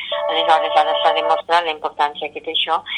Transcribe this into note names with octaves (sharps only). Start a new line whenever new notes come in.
D5 E5 A5 C#6